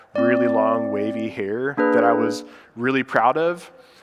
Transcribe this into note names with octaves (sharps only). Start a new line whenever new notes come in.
C4 D5
A#3 D4 G#4 B4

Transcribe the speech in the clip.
really long, wavy hair that I was really proud of,